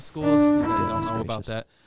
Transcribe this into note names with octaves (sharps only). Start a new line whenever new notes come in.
D4
E4